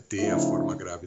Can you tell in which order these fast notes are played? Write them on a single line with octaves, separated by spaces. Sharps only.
A3 F3 E4 C#3 D#4